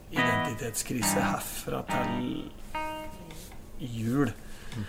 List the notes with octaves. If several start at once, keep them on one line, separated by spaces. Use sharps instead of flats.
E3 B3 E4 B4 D#5
G2 E3 G3 D#4
G2 E3 G3 D#4
D#4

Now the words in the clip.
identitetskrise herfra til jul.